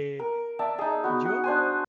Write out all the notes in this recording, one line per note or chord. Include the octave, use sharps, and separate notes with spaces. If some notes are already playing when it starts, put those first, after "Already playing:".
A#4
D5 E5 A5
D#4 G#4
B3 F#4
F#5
D4 C5 G#5